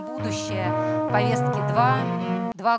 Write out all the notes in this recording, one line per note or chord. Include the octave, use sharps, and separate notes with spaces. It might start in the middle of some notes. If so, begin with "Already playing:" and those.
Already playing: D#4
G#2
G#2
A#2 D#4
B2 B3
B2
C#3
C#3 G#3
B2
F3 A#3
F#3